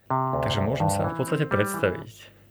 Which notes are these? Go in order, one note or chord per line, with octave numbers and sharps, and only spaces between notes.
C3
D2
D2
G2
E3
C4
G3
E3